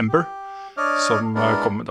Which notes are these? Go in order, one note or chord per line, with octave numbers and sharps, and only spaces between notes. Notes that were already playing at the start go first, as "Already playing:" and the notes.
G4
D4 C#5 D#5 D6 F6
G#3 B3 D4 E4 A#4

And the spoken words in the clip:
Ember. Som uh, kommer